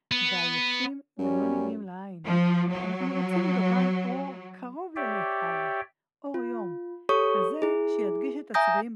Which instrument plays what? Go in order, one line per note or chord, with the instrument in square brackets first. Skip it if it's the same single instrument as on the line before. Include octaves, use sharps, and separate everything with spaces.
[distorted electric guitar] B3
[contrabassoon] F#2 [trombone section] G3 C#4
[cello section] F3
F#3
[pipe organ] G4 C#5 D5 E5 G5
[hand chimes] F4
G4 A4 C#5 C#6 D#6
E4 G#4
E5 G#5 A#5 D#6 G6 A#6